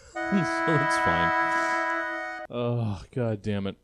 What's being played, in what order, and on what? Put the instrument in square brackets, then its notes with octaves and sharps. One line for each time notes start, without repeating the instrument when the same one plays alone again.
[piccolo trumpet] E4 [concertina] D#5 F#5